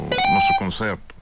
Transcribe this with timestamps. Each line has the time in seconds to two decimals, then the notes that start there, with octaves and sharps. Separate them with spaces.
0.12 B4
0.18 F#5
0.25 G5